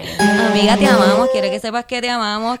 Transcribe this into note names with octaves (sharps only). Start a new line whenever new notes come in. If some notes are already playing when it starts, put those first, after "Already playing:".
G3 G#3 G#5
C4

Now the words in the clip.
amiga, te amamos. Quiero que sepas que te amamos.